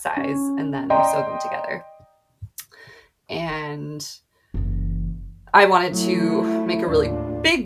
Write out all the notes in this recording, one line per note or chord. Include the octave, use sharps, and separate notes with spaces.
C#4
D5 D#5 G5 A#5 C6
F#1 E3
F#3 A3 E4
D#2 A2 D4 F4